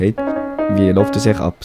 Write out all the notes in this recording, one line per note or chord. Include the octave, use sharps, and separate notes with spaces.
C#4
D#4
C#4
D#4
C#4